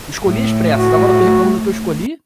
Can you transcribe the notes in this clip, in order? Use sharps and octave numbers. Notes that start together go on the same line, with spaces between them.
A2
F#4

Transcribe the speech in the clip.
Escolhi as pressas, agora eu tô reclamando do que eu escolhi?